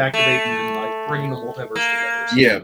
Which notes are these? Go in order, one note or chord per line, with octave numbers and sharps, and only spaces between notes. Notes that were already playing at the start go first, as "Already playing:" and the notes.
A3
A#3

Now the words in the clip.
activating and like bringing the multiverse together. or. Yeah,